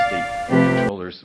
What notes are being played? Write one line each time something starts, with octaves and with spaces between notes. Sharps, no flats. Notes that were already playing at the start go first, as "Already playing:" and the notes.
Already playing: D5 F5
C3 F3 A3 C4 G4 B4